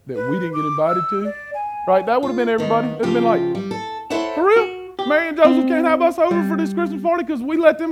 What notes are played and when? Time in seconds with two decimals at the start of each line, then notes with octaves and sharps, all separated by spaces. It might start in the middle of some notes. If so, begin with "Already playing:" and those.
0.15 B4
0.53 D6
0.87 E6
1.24 D5
1.54 G#5
2.23 F4
2.58 D#3 B3
3.03 C#3 F3 F4 G4
3.55 G3
3.71 A4
4.10 E4 A4 C5 C#5 E5 F#5
4.56 F#4
4.99 G4
5.45 C4
6.31 G3